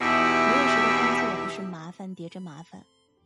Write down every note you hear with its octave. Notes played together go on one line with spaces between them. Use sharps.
E2 B2 D#4 E4 G4 E5